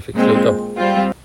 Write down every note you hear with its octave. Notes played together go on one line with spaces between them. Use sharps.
A#2 G#3 C4
G3 C4 F4